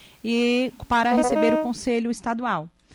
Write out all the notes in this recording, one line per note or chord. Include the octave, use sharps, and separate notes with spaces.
B3
D#4
B3
C#3
D#4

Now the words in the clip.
e para receber o conselho estadual.